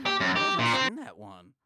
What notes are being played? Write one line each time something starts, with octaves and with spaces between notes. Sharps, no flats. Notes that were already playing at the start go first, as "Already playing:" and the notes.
G4
F#2
G4
A#2
C4